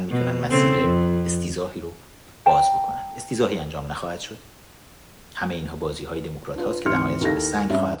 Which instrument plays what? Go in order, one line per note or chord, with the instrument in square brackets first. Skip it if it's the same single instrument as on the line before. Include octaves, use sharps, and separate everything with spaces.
[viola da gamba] B2
C#3 C4 A4
F2
[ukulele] F5 G5 A5 A#5
[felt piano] D4 F4 B4
G#1 E3 G4 C6 F6 C#7
D#2 E4 A4 F5 A#6
G2 C#4 E5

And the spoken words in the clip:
می‌تونن مسیر استیزاهی رو باز بکنن. استیضاحی انجام نخواهد شد. همه اینها بازی های دموکرات هاست که نهایتش به سنگ خواهد